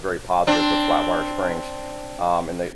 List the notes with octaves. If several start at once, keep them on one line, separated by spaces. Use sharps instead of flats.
C4 D4